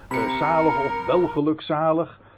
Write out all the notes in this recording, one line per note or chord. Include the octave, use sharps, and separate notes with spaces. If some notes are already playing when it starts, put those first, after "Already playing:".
C3 A#4 B5 C#7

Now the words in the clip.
uh, zalig of welgelukzalig.